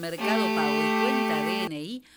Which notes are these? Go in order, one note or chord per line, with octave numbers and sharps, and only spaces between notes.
A3 G4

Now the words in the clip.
Mercado Pago y cuenta DNI,